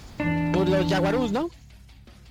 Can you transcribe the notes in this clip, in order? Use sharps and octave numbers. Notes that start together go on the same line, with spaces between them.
E2 D4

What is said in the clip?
Pues los Jaguarús, ¿no?